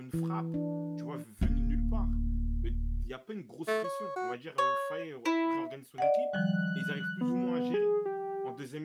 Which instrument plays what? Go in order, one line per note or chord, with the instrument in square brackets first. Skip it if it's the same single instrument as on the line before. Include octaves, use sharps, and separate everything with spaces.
[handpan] E3
D4
[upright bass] D1 A#3
[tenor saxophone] A3
C#5
F#4
[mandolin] C#5
E4
[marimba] D5 D#5 F#5
[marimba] D#3 F3 G3 [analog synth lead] F#6
[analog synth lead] B3
G#4
G4